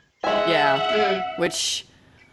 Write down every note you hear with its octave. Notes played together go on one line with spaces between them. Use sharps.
G#3 E5 F#5 G#5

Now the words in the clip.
yeah, Mm. which